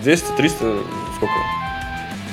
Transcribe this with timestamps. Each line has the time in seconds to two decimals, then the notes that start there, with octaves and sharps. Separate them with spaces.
0.22 G#4
0.58 F#4
0.88 E4
1.23 A5 C6
1.61 G5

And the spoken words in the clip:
200, 300, сколько?